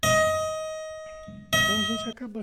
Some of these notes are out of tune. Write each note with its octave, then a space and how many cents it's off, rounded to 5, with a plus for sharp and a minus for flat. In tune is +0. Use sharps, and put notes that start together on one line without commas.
D#5 +15
D#5 +40